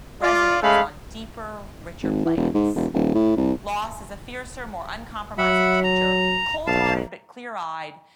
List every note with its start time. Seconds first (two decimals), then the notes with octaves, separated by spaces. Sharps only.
0.21 F4 D5
0.62 G#3 A3 C#4 F5 B5
2.02 G#1
2.25 E3
2.37 E1
2.54 G#2
2.75 E1
2.93 D#1
3.14 A2
3.37 C2
5.38 F#3 E5 F#5 B5
5.84 A#5
6.67 B1 F5 A5